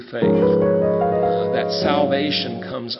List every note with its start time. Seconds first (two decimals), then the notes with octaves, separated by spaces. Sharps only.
0.21 G#2 F3 G#3 C#4 A#4
0.42 B4
0.62 C#5
0.81 D#5
1.01 F5
1.12 D#5
1.23 F5
1.81 G#2 F#3 C#4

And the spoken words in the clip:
faith. Uh, that salvation comes